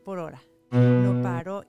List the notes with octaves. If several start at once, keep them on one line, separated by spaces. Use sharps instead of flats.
B2